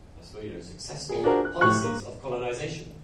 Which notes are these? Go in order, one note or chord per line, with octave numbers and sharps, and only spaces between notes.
G#4
D4 F4 F#4 G#4 A#4 C5
F#6
A2 G4 C#6 F#6
A#3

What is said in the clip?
suppose, you know, successful policies of colonization,